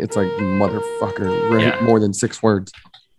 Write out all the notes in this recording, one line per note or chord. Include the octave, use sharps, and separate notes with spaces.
A#4
C5
A#4
A#4
C5